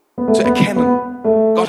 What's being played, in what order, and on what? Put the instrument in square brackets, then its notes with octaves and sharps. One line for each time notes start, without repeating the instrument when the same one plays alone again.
[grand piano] B3
A3
B3
B3
A3